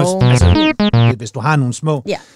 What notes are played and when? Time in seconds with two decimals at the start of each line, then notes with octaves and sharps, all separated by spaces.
0.21 B2
0.41 F2
0.55 D#4
0.80 G#3
0.93 A#2